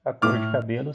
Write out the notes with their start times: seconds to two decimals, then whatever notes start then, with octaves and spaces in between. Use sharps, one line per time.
0.22 A2 D6 F6